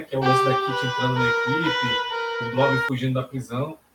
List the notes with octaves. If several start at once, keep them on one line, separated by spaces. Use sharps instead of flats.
G4
B4
A#4
B4
A#4
A#4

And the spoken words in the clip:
Que é o lance da Kit entrando na equipe, o Blob fugindo da prisão.